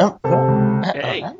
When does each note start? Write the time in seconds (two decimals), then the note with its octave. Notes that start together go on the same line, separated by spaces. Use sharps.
0.24 C3 A4
0.48 C#2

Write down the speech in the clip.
Oh, well, Hey.